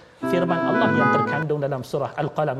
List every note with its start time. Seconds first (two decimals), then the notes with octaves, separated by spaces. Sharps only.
0.22 C3 E4
0.48 E4
0.62 C3
0.73 B2 B4
0.84 A2
0.94 B2
1.00 G#4
1.26 B4